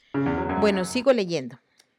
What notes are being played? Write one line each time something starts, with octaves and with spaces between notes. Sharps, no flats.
C#3
E2
F#3
F#2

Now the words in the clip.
Bueno, sigo leyendo.